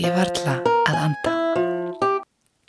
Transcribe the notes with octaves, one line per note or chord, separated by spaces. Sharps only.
F3
A#4
G#5
E4
F3
G4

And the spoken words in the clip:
ég varla að anda.